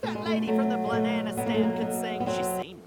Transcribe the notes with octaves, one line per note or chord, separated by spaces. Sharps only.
B2 A3
G#3
A3
F#3 A3
G#3
B2 A3
F#3 B3
A#3
A3
A#3
B2
B3
F#3 C4